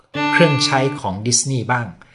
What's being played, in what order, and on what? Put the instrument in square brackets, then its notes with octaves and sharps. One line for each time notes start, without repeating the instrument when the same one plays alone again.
[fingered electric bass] D3 [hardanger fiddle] D4